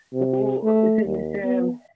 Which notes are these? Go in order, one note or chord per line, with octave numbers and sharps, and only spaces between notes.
C3
A3
D#2
B3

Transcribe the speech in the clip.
nagu sellise